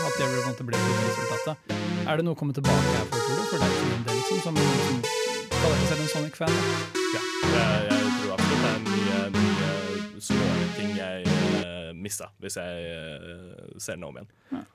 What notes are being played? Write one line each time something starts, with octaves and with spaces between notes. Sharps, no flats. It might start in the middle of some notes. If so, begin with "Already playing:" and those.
Already playing: B4 C#5
A2 F#3 A#4 C5
G#2 F3
E2 C#3 F#3 A4 B4
G#4 A#4
F#2 D#3 F#3
G4 A4
G2 D3 F#3 G#4 A#4
A4 B4
E2 B2 F#3 A#4 C5
G#2 E3 F4 G4
E4 F#4
F2 C3 D#3 F#3
B3 C#4
F#2 D#3 F#3 A3 B3
G3 A3
G2 D#3 F#3 G#3
F2 C3 F3 G#3
F#2 D#3 F#3 G#3